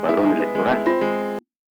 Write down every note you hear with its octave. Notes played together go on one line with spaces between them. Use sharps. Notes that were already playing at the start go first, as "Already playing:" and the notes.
Already playing: G#3
E4
G#3
B3
G#3
E4
C4 F4
G#3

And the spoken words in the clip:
padrón electoral.